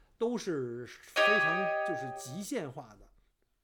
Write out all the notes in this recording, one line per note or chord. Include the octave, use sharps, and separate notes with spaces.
G4 C#5 D#5